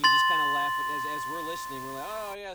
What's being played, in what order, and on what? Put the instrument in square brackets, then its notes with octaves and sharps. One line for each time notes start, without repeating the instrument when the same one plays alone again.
[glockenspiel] C6 A6 F#7